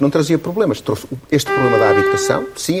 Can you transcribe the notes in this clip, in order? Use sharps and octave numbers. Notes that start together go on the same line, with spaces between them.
G4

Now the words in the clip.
não trazia problemas. Trouxe este problema da habitação, sim,